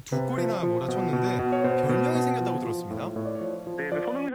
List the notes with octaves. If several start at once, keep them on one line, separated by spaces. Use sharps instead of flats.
C3 B4
F3
F3
B2
B2
B2
C#5
B2 C5
B2
B2
F3
F3
A2
A2 C#5
D5
C#5
F3
F3
F3 D5